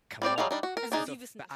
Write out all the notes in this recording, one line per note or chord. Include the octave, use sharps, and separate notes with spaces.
G3 C4 G4 D5
F#3 G3 G#4 D#5 F5
G3 D4 D#4
F#4
A#4
D4 D#4 G#4